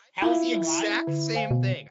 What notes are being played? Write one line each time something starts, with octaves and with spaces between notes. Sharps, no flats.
E4 F4 E5 F5
D3
C5 F5 G#5
B2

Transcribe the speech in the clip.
How is the he alive? exact same thing.